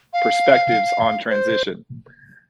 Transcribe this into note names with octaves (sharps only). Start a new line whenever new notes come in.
F5
C5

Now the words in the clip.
perspectives on transition.